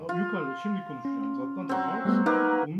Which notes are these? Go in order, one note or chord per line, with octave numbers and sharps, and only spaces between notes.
F4
C#4
F#3 C4
G3 A3 B3
A#3 D#4 B4